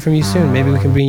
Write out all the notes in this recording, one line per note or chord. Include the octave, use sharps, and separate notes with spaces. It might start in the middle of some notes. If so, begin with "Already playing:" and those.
G2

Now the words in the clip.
from you soon. Maybe we can bring